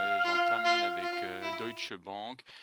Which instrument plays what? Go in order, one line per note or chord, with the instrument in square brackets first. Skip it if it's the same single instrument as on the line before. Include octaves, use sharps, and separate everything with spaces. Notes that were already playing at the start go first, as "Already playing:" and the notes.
Already playing: [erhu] F5
[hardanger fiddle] F4
F4
F4
E4